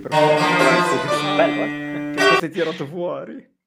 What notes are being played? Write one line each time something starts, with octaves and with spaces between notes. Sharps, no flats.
D3
F3 A#3
F3 E4
B4
D3 D5
F#4 G4 E5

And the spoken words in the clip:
per no, devo forza. trovare il posto giusto. Bello, eh? Che cosa hai tirato fuori?